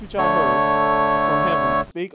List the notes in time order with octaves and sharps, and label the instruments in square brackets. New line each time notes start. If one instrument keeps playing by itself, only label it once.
[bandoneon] D3 A3 C#5